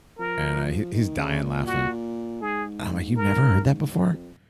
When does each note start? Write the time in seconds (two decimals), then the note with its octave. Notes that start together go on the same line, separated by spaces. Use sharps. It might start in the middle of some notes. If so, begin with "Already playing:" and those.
0.18 F3 A#4
0.55 F3
0.93 D#3
1.18 C#3
1.43 A#2
1.67 F#4
2.42 G#2 G#4
3.17 A#4
3.91 F2